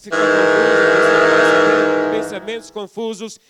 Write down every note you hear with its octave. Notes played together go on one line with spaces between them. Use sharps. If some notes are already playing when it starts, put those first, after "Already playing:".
G#2 D#3 E3